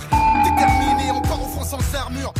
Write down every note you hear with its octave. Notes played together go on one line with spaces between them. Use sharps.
D4 A5
A5
D4 G#5
D4 G5
D4
G#5